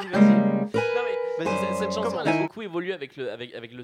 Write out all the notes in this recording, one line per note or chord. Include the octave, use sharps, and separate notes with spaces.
C#3 G3 G#3 A#3
A#4 B4 G#5
F#2 G3 C5 G#5
D#3 D#4 E4 E5 G#5